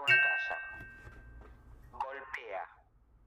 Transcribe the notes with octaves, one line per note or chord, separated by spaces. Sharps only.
G6 A#6 C#7 E7 F7